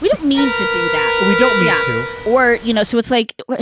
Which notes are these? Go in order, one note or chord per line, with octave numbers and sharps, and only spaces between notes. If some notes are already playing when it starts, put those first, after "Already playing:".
A#4 B4